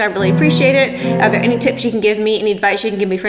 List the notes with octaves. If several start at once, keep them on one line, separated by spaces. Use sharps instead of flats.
E2 B2 F#3 B3
C3 F3 A#3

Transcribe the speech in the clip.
I really appreciate it. Are there any tips you can give me, any advice you can give me for